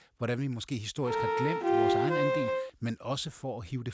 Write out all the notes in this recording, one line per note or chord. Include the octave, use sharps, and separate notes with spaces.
A4 A#4
F4 G4
C5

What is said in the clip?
hvordan vi måske historisk har glemt vores egen andel, men også for at hive det